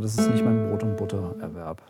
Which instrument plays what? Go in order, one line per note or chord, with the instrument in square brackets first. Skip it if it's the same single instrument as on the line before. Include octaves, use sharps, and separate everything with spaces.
[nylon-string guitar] A3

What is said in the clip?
das ist nicht mein Brot- und Buttererwerb.